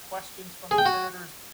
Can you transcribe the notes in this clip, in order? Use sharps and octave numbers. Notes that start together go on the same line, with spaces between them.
G#4
G5
F#4